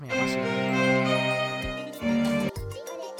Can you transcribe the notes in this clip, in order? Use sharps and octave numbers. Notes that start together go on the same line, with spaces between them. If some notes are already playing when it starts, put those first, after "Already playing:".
C3 G3 C4 C5
A#4
C5
D#5
D#2 D3 G3 A#3 D5